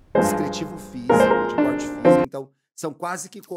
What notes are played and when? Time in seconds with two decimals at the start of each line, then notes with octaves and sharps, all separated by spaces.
0.15 G2 F3 G#3 C5
1.09 A#2 F3 G#3 A#4
1.20 C5
1.31 A#4
1.58 D4
2.05 D3 F3 C4